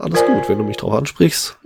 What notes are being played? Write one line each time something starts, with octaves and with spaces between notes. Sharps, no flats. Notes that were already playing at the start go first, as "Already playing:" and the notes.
F4 A#4 C5 D5 G#5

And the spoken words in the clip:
Alles gut, wenn du mich drauf ansprichst.